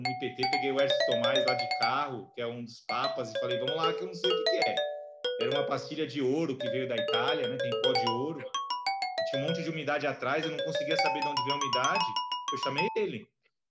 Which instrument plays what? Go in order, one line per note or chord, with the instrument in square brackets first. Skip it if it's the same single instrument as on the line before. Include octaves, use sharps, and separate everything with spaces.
[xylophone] F#5
G5
F#5
C#5
D5
E5
D5
C#5
D5
F#5
F#5
F#5
G5
F#5
E5
C#5
C#5
B4
A4
B4
A4
E5
F#5
D5
B4
A4
C#5
B4
D5
C#5
D5
A4
B4
B4
B4
C#5
A4
B4
G5
B5
C#6
B5
G5
F#5
E5
C#5
B4
B4
C#5
D5
C#5
G5
A5
A5
B5
B5
C#6
B5
C#6
A5
B5
B5
B5
C#6
B5
A5